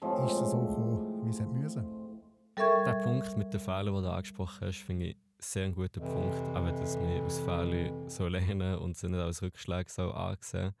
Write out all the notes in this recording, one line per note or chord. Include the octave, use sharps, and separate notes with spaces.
A2 C3 F3 G#3
G3 A4 A#4 E5 C#6 G#6
F2 C3 E3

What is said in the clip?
ist es so gekommen, wie es hätte müssen. Der Punkt mit den Fehlern, den du angesprochen hast, finde ich sehr ein guter Punkt. Aber dass wir aus Fehlern so lernen und sie nicht als Rückschläge so ansehen.